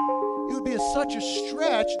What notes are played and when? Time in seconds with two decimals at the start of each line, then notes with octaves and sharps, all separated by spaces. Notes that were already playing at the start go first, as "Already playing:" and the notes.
Already playing: D4 G#5 C6
0.08 C5
0.22 G#4
0.37 D4
0.51 D4
0.65 C5
0.79 G#4 F5 G#5
0.94 D4
1.08 D4
1.22 C5
1.36 G#4
1.51 D4
1.65 F4 D5 F5
1.79 D5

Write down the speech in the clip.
It would be a, such a stretch.